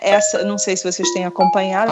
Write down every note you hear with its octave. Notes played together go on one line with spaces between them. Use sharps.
D#5
C5
F4
G#5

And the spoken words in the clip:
Essa, não sei se vocês têm acompanhado,